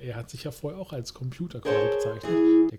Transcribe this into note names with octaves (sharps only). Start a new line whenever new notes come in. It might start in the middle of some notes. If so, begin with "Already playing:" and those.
G#4 A#4 C5 C#5 G5 A5
E3 G#4